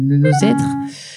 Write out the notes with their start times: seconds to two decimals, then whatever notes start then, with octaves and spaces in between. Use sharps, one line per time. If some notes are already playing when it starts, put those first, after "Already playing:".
0.25 C5
0.33 F#5
0.41 C#4